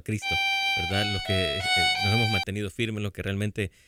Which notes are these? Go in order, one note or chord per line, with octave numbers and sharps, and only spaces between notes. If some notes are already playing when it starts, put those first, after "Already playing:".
G5
F#5
E5
F#5
G5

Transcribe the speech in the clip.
Cristo, ¿verdad? Los que eh, nos hemos mantenido firmes, los que realmente